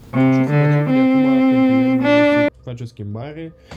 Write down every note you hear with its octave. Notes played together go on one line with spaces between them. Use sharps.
C3
D3
C4
D4